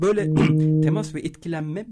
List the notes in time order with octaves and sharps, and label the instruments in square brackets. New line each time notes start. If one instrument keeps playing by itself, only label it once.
[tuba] D#3